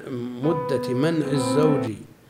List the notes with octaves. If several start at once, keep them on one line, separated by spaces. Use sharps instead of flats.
B3
C4
B3
C4
B3
A3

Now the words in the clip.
مدة منع الزوج